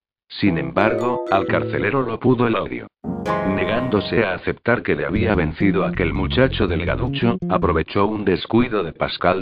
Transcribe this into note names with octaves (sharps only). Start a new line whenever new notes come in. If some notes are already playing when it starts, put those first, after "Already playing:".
E3
F4 G4 A4 C#5 D#5
B4 A5
E4 F#4 B4
A2
C#2 F#2 A#3
C3 E3 G#3 C5 D#5 G#5 C6
F#2
D#2
F3
F#1
C#2
F1
F2
E1
C#3
F#3
F3
E2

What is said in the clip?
Sin embargo, al carcelero lo pudo el odio. Negándose a aceptar que le había vencido aquel muchacho delgaducho, aprovechó un descuido de Pascal